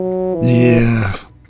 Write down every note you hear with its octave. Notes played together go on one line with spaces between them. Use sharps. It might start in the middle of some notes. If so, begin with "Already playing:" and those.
Already playing: F#3
E3